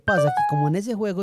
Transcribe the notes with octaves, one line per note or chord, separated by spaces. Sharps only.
G6
D5
F#5
G#5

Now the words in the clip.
pasa? Que como en ese juego